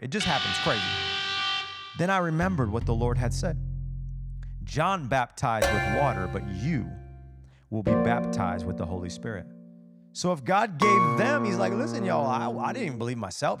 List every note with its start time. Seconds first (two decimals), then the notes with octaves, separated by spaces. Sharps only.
0.21 G4 F#5
2.41 F2
2.81 F1
5.62 C2 C#3 F4 C#5 G5
7.87 F3 A#3 F#4 C5 D5
10.82 A#2 C#6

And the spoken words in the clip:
It just happened. It's crazy. Then I remembered what the Lord had said John baptized with water, but you will be baptized with the Holy Spirit. So if God gave them, he's like, listen, y'all, I, I didn't even believe myself.